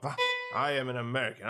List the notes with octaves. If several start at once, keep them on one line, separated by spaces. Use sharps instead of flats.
B4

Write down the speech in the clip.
va? I am an American,